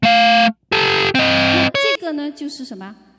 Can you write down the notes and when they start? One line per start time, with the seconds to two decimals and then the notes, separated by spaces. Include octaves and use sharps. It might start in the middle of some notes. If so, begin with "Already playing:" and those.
0.03 A3 F5
0.72 G4 A4
1.15 C4 D#5
1.75 C#5